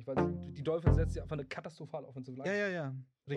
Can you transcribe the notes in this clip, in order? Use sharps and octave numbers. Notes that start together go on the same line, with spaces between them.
F2 D3 F3
G1 F2 C3